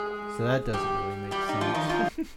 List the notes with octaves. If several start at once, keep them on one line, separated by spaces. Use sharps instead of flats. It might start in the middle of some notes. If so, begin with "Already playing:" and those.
Already playing: G#3 G#4
G3 G4
G3 G4
D#4
F3 F4
D#3 D#4
F3 F4